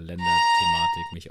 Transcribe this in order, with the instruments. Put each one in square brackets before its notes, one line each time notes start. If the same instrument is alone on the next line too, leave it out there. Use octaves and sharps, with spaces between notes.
[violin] A#5 F7